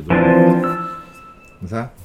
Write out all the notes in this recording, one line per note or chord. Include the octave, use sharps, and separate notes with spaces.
E3 F3 C4 D4 F4
E6